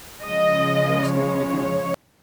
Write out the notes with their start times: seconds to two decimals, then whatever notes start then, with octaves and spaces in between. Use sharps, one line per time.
0.24 C#3 F3 G#3 D#5
1.14 C#5